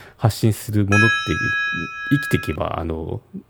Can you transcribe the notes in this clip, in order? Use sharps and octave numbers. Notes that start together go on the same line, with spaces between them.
E6 G#6 D#7